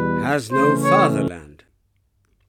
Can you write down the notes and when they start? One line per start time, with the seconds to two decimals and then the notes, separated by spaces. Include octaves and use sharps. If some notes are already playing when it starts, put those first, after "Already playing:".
Already playing: E2 B2 G3 B4
0.53 C#3 E3 A3 C#4 C5
0.83 C#5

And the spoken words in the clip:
has no fatherland.